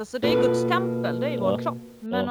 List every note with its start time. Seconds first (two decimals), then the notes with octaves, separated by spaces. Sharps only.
0.23 B2 A#3 F4 A4 B4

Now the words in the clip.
Alltså, det är Guds tempel, det är Ja. vår kropp. Men Ja.